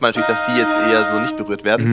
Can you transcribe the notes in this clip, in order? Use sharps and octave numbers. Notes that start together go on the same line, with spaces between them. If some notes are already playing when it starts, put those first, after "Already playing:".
D#4 D#5 F5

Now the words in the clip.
man natürlich, dass die jetzt eher so nicht berührt werden.